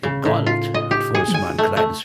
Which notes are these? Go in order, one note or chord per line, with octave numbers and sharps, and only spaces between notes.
C#3
A2
F4
D#5
G4
G#4
G#5
A3
A3